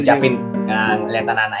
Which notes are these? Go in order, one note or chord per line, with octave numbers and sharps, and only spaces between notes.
G3 A#3
G3 A#3
F3 G#3
F3 G#3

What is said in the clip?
ngucapin, nah, lihat anak